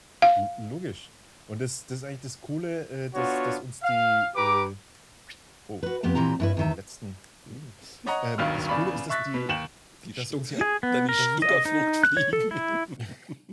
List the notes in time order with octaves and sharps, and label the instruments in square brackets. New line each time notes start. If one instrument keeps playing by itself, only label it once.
[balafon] F5
[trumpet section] B3 D4 F4 F#4 C#5
F5
G4 B4 A#5 D6
[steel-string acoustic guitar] F#4 B4
F2 B3 G4 B4
A#2 E3 C4 G4 A#5
G2 E4 B4
E2 D#3 E5
[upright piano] C#5 D#5 F#5 A#5
D#1 B1 G2 D#3 F#3 F6
E2 C#3 D5 B5 C#6
E5 C#6 F#6 A6 B6
B2
D#2 G5 E7 F#7
[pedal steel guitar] G#4
B3
A#4
D#5
D#4
F#6
C#5
A4
E4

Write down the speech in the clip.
L logisch. Und das, das ist eigentlich das Coole, äh, dass, dass uns die, äh, Oh, noch die letzten fliegen. Ähm, das Coole ist, dass die. Die dass Stuck, ja- dann die Stuckerfruchtfliegen.